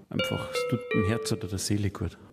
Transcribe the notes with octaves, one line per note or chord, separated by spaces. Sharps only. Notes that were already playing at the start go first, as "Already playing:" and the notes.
C5
B4
A4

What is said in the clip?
Einfach, es tut dem Herz oder der Seele gut.